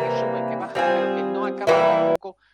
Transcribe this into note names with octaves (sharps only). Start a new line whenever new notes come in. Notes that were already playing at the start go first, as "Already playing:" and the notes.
Already playing: C3 E3 G3 A#3
G3 C4 F4 G#4
E3 G3 A#3 E4